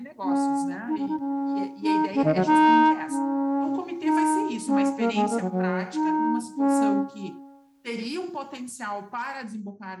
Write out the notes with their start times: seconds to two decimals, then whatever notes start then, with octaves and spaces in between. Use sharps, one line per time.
0.24 C#4
0.88 D#4
0.98 C#4
1.09 D#4
1.20 C#4
1.83 D#4
2.14 C#4
2.24 D#3
2.35 F#3
2.46 D#4
3.09 C#4
4.04 D#4
4.67 C#4
4.99 A#3
5.15 G#3
5.30 A#3
5.41 F#3
5.52 F#3
5.94 D#4
6.57 C#4